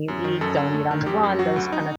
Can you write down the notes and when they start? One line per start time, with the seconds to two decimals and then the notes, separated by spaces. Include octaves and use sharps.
0.08 F#2
0.24 D#3
0.41 F#2 A4
0.57 F#2
0.74 A3
0.91 D#3
1.06 F#2 G4
1.23 F#2
1.39 F#3 F#4
1.56 D2
1.72 D#4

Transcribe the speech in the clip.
you eat, don't eat on the run, those kind of